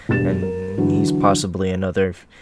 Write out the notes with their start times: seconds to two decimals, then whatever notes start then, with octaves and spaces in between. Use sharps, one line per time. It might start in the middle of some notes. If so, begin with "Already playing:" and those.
0.09 E1 G2 A6 E7
0.42 A#4
0.78 D3 E3 F#3